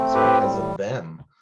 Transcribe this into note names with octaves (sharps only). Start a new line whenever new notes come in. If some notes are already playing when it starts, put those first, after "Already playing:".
Already playing: A3 C4
A2 G4 B4
G3